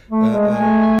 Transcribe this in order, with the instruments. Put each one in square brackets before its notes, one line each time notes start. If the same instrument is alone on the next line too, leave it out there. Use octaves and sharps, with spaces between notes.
[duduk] A3
G#3
[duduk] A3 [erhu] G#5